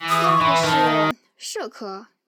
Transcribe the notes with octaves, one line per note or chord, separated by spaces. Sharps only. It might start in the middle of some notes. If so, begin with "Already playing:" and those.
Already playing: E3
D#6
C#6
E3 B5
D#3 A5
E5
D#5